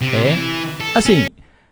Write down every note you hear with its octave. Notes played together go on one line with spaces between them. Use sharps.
C3
E3
A4
C#4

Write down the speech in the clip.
É, assim,